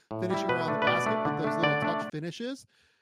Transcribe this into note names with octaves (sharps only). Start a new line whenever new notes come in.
A2
G3 E4
B2 B4
A3 D4
B4
B2 D5
A3 D4
D3
A3 D4
D3 D5
A3 D4